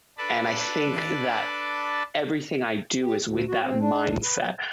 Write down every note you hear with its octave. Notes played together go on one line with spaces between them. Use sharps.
D4 A4 B4 D5 A5 B5
G4
D2
F#4
C4
D4
B4
F#3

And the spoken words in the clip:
And I think right. that everything I do is with that mindset.